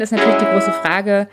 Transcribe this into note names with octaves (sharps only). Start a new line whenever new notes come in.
F#3 G#3 C#4 E4